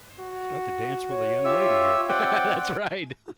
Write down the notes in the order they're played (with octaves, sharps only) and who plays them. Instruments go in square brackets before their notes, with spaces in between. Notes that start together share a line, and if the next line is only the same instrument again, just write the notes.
[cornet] F#4
[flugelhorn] C#5
[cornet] F4 [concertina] G4 E5 E6
[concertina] C4 D5 F#5 [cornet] G5